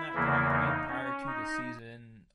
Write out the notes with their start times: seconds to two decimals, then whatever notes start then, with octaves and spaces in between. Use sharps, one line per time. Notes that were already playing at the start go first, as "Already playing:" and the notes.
Already playing: E4
0.14 E2 C#3 E3 A#3
0.51 D#4
0.89 C#4
1.26 D#4